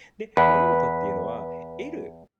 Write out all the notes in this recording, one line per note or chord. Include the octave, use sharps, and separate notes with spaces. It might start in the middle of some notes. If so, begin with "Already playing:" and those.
E2 B4